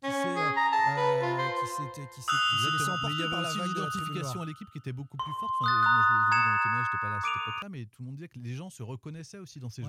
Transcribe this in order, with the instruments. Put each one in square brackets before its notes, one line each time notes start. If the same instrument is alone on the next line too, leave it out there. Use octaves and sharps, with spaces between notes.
[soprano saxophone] C#4
G#4
A#5
A5
B4
F4
C5
[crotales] D#6 E6 F#6 F7
[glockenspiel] C6
D#6 F#6 A6
A#5 D#6 F#6
A#5 G#6 C#7 E7
D6 D7 D#7 F7